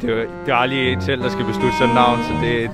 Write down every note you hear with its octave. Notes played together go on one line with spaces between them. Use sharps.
F3
F#2
E3 G3
D#4
A#3
D#2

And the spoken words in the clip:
Det er, jo- det er aldrig en selv, der skal beslutte sådan navn, så det,